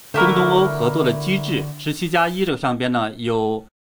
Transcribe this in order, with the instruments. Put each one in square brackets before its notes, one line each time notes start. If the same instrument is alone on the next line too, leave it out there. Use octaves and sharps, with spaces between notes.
[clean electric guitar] D3 F#4 [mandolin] A3 E4 A#4